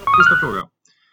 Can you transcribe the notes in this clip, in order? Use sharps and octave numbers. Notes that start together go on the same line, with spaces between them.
C#6
D#6
F6
F#6